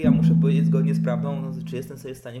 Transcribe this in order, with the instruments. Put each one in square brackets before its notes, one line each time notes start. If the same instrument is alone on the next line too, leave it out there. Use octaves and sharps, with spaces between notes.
[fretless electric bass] E3 A3 B3